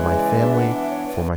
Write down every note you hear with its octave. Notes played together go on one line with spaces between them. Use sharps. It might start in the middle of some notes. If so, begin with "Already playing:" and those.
Already playing: C#3 E3 G#3
C#5
D5
E3 B3 D4 E5
F#5
E5
C#5
B4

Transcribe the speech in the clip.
my family, for my